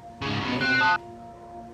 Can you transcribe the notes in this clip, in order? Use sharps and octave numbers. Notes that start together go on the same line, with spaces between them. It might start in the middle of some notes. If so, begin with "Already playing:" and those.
G#2 C#3
F#2 B2
C4 F#6
F5 A5 D#6